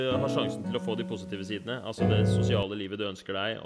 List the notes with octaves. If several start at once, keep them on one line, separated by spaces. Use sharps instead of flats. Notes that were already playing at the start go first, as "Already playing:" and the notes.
B2 A3 C#4 D#4
F#3
D2 G#2 B2 F#3 G#4 F5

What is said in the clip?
ha sjansen til å få de positive sidene, altså det sosiale livet du ønsker deg,